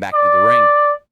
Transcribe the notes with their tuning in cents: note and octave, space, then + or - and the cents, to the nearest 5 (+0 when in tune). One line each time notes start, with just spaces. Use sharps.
D5 +0